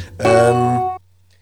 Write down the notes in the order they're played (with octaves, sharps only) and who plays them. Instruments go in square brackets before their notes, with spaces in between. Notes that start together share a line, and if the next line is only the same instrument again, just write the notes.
[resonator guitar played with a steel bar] F#4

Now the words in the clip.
Ähm,